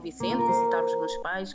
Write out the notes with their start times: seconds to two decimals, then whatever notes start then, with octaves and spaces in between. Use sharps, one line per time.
0.20 A#3
0.29 F4
0.39 A#4
0.48 C5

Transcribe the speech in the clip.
Vicente visitar os meus pais.